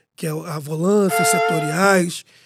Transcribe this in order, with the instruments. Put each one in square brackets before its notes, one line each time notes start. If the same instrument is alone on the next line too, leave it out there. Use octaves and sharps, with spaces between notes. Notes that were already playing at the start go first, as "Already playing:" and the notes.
[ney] A4 [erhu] F5